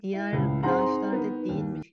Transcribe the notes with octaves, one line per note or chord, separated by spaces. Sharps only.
E4
C#2 A2
C4 D#4 G#4 F#5 A#5 C6
D#3 B3
D#2